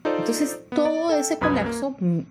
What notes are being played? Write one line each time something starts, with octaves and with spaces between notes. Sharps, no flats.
D#4 F4 A4 C5 D5
B3
D5
A4 G5
C2 F#2 B4 B5 D#6 G#6
A#3